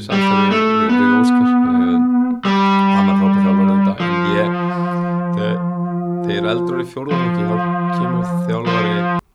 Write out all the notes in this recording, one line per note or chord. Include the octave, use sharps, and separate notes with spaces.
G3
A3
B3
G3
F3
F3
F3